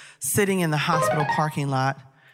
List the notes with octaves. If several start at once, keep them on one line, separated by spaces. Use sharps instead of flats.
C5
D#5
F#5
G#5
A#5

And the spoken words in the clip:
sitting in the hospital parking lot,